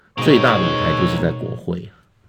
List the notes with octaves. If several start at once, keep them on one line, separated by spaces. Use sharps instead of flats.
G#2 B2 G#3 A#3 C4 C#5 D#5